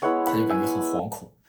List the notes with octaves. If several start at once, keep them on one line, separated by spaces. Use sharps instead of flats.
G#3 B3 E4 C#5 F#5
F#5 B5
E5 G#5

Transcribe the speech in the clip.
他就感觉很惶恐，